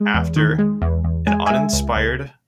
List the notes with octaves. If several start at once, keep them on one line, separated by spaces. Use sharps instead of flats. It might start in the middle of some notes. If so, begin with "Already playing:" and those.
Already playing: G#3
E2
D#3
G#3
E2
E2
G#3 G#5
G#3 E5 G#5
C#2
C#2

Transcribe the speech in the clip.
after an uninspired